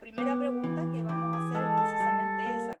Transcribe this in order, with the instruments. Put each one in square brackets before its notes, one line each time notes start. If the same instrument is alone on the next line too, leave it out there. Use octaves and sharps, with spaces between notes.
[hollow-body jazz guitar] B3 [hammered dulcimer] G4
[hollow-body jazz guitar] E3
[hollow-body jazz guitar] E3 [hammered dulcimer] G4
[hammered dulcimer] G#4
[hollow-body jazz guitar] G#3 [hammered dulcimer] A4
[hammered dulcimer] A4
[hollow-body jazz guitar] G3
A#3